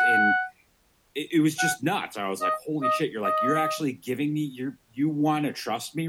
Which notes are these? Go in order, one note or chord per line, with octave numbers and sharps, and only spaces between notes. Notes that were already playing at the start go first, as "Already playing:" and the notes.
Already playing: F#5
F#5
D#5
D#5
D#5